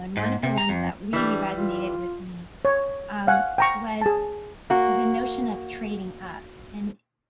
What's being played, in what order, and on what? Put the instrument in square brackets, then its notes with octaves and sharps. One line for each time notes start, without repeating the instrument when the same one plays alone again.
[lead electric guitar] G#2
C3
A#5
F2
[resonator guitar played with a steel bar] E3 G3 [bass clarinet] D4
[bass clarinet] F4
[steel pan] C#5
F5 F#5 G#5
G5 A#5 C#6
G#4 A5
[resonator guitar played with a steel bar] A#3 F#4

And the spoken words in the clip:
And one of the ones that really resonated with me um, was the notion of trading up, and